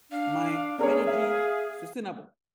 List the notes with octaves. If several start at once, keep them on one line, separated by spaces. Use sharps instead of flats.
D4 F5
B3 D4 G#4 A#4 C#5
E5 F5